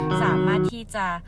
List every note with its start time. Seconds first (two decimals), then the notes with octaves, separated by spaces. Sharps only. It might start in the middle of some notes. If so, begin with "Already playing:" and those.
Already playing: C3 D#3 F#4 A#4
0.11 F#3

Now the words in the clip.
สามารถที่จะ